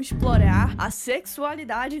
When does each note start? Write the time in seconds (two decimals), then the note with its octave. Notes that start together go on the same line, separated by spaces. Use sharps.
0.11 B2
0.22 E2
0.33 G2